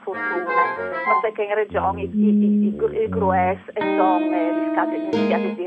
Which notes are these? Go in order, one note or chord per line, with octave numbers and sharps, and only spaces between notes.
G#2 A#3
F4 G#4 B4 C5
C3 F3 A4 A#4 C5 G#5
F#2 A#3
F3 E4
F#5 G5 A5 C6
F2
G#3
D2
F#2
G3 D#4
E4
G#3 A#3 A#4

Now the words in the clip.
fortuna, ma sai che in regione i, i, i, i grues sono eh, gli spiagge di